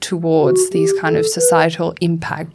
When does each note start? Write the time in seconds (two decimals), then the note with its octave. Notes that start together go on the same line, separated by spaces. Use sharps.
0.40 F#4
0.72 G4
1.05 A4
1.37 B4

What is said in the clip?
towards these kind of societal impact